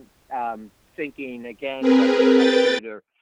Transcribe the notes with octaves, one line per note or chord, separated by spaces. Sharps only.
C4 G#4 A#4 B4
B4 G5 A6